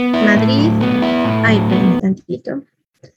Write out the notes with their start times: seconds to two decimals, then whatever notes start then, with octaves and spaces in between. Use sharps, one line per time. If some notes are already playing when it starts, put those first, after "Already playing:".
Already playing: B3
0.14 E4
0.35 A2
0.58 F#3
0.81 B3
1.02 E4
1.25 A2
1.47 F#3
1.70 B3